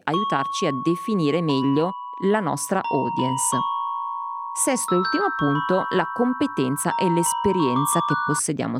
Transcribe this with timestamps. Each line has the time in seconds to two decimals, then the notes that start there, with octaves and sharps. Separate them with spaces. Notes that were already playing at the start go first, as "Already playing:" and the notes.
0.14 C#6
1.49 B5
2.84 A#5
3.19 B5
3.52 C#6
4.88 E6
5.05 G6
5.21 G6
5.39 C#6
5.55 B5
6.91 A#5
7.26 B5
7.60 C#6
7.76 D6
7.93 D6
8.10 F#6